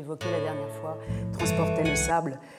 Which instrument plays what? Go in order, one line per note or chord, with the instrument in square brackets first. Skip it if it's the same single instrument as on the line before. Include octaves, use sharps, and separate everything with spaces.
[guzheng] A2
[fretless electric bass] B1 A2 F3
[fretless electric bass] F1 G2 G3 [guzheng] E3 A3
[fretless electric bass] C2 D3 G#3 [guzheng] F#5 G#5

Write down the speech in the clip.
évoqué la dernière fois, transportaient le sable